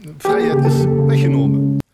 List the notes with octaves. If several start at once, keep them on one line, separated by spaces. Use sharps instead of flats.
G4
A#3 G#4
C#3 G4
A4
F2
C#3
C#4
G#3